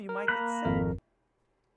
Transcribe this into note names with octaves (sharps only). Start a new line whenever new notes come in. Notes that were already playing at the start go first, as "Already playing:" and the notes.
A#4
A#3 B5 F#6
G#1 F2 A#4